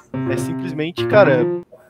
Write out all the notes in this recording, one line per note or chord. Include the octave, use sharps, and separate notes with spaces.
C3
A#2
C3
A#2
C3
D#3
F3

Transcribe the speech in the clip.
É simplesmente, cara,